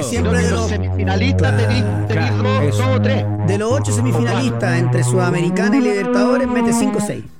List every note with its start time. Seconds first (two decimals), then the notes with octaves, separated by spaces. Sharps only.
0.16 F2
0.80 F#2
1.45 G#2
2.09 G#2
3.38 G#2
3.70 G#2
3.86 G#2
4.02 A#2
4.62 A#2
4.67 B2
5.31 D#3
5.47 F#3
5.63 G#3
5.73 C#4
5.79 B3
5.96 B3
6.60 A#3
6.81 G#3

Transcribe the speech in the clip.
sino siempre que de los los, semifinalistas Claro, tenéis claro, dos, o tres. de los ocho semifinalistas entre Sudamericana y Libertadores, mete 5 o 6.